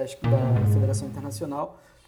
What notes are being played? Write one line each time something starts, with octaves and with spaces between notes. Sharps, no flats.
A#2
C3
A#2
G#2